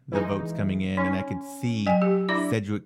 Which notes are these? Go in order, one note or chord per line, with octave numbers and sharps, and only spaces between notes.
E3 G#3 D#4
C#4 D#4
F#3 G5 G#5
G4
D4 E4 D5 D6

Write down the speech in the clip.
the votes coming in, and I could see Sedgwick